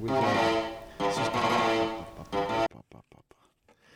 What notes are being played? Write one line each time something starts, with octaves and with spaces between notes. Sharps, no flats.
C3
A#2
A2
G2
A2
A#2
A2
A#2
A2
G2
A2